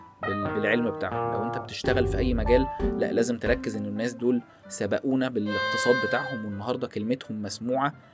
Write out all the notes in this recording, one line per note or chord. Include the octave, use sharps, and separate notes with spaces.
D#5
D#3
A#2
F#1 D#2 C#4 F#4 G4
D5 A5
F#3 A3 B3 G4
C4 C5
C5